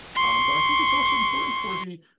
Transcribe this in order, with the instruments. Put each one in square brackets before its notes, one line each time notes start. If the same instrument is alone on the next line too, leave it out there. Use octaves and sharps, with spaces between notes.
[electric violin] C6 C#6